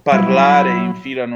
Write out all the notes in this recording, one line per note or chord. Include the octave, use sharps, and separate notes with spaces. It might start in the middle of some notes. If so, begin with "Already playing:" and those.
F#3 G3 E4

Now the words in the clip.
parlare infilano